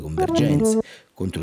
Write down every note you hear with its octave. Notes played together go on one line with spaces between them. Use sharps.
F#4
E4
D3
D3
A3